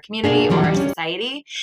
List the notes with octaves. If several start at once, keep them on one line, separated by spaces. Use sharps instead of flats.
B2 A#3 D4 G#4
E3 F#3 G3 D4
G3
C#4